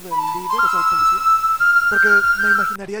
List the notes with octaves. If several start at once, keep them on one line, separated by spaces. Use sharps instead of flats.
B5
A5
C6
F6
E6
F6
F6
G6
F6
F6
G6
E6